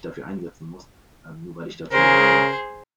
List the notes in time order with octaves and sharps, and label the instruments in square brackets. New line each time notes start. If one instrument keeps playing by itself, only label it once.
[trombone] C#3 [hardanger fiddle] G#4 C5 [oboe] A#4